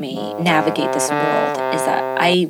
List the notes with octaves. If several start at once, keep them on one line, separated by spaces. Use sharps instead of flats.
G#2
G#2
C3
D3
C3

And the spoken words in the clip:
me navigate this world is that I